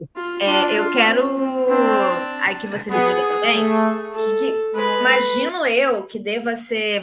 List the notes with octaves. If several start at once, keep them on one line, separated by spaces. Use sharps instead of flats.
F4
D4 F4
F4
C4
C4
C4 D4
B3 G#4
A3
A4
G#3 B4